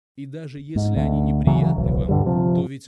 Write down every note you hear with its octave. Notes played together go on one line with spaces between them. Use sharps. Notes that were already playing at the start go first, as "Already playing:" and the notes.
G#2
D2
C#3 E3 F#3
D1 B1
G2 D3 G3
C3 F3